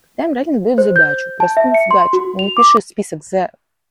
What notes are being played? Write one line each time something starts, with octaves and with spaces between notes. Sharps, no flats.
C5
G6
A5
E5
C#7
C6
F#4
F7
D6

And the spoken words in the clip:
Когда им реально дают задачу, простую задачу, напиши список за